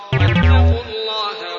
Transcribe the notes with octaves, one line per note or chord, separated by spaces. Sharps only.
C3
G2
A#2
F3
E2